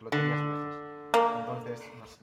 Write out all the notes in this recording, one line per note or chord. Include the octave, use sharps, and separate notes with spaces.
D3
A#3